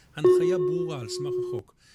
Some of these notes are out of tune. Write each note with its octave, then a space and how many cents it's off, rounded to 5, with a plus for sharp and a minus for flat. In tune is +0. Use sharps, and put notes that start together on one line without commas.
F#4 -35